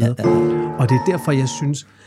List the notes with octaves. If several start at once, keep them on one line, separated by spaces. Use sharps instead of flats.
D#2 A#2 D3 F4
A5 A#5